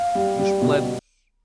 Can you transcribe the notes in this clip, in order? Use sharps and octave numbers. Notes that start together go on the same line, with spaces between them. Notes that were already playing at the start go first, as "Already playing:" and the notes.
Already playing: F5
G3
G3
B2